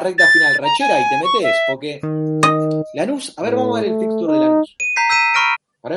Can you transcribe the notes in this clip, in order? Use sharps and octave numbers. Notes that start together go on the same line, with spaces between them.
A6
A#5
G#5
C#6
E5
D#3
D#5
A2
A3
D#4
D#7
A#5 G6 B6 C7
E6 G6 B6 D#7 E7
B5 C#6 F6 A#6 D7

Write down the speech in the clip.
recta final rachera y te metes, porque Lanús, a ver, vamos a ver el fixture de Lanús. Ahora